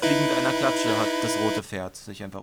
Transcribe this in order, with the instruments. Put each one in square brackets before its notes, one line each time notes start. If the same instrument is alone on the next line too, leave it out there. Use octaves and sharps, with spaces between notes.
[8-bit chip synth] D#4 E4 B4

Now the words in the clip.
Fliegen mit einer Klatsche hat das rote Pferd sich einfach